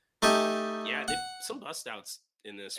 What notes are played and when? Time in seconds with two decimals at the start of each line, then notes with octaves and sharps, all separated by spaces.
0.22 A3 D#4 G4 G#5 A5
1.08 F#5